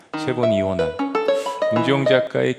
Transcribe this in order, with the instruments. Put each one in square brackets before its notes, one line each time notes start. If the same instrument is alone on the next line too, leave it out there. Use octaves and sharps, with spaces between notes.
[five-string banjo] D#3
E5
B4
C#4
A4
C#5
B5
D#5
E3
D#5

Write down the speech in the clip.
세번 이혼한 공지영 작가의